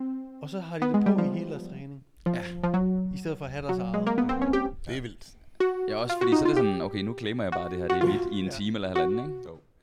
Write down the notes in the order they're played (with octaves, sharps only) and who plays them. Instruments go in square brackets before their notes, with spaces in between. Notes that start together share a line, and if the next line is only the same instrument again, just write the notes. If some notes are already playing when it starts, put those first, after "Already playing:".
Already playing: [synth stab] C4
B3
G#3
G3
F3
F3
F3
F#3
F#3
G#3
A#3
B3
C4
C#4
G4
F#4
F4
F#4
D#4
F4
G4
F#4
F#4
F4
F#4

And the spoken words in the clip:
Og så har de det på i hele deres træning. Ja. I stedet for at have deres eget. Mm. Det er vildt. Ja, også fordi så er det sådan, okay, nu claimer jeg bare det her, det er mit i en Ja. time eller halvanden, ikke? Jo.